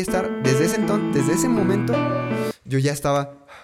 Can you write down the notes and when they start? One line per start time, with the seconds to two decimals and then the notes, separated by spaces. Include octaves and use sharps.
0.08 A3
0.45 A3
0.82 E3
1.19 E4
1.56 B2
1.93 D4
2.30 A3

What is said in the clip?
a estar, desde ese entonces, desde ese momento, yo ya estaba,